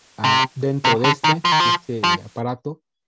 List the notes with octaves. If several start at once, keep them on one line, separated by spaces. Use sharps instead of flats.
C3
C3
D3
D#3
F3
D#3
F3
F3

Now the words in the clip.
dentro de este, de este aparato